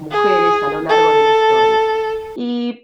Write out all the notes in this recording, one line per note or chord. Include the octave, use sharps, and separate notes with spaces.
G#4
A4